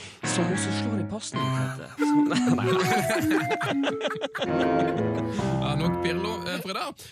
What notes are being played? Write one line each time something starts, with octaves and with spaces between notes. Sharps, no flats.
A#2 D#3 F#3 B3 C4
G#2 C#4
C3 C6
D4
B3
F#4
F#5
E5
D#4
F5
C#4
A4
A1 F2 D#3 F4
E2 A2
C2
F2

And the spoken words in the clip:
Som også slår i pasning, Tete. Som- Nei, nei. Ja, nok Pirlo eh, for i dag.